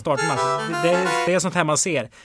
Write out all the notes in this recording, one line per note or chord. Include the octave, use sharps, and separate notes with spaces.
G#4 A4 F6
G4 B4 E5
A3
F4
F3 C#4 A4
F4 F#4 B4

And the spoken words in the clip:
starterna. Alltså, det, det, är, det är sånt här man ser.